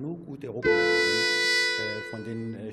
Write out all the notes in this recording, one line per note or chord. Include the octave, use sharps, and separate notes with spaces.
F4 A4 B4